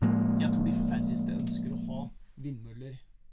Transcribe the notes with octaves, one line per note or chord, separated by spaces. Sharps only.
A2 F3 G#3 A#3